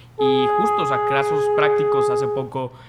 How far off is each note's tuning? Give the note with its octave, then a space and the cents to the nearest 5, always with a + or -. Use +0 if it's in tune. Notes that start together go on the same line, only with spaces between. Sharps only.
G#4 +5